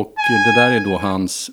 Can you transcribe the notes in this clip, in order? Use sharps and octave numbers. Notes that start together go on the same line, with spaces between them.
G#5